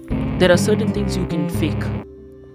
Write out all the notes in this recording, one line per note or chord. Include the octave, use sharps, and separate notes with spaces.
G#1 C#2 A3 C4
G#2 D3 G3 G#3
C2
F3
C2 G#2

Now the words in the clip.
there are certain things you can fake,